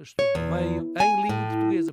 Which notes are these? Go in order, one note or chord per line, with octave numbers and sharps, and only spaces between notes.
C#5
E2
G#5
A2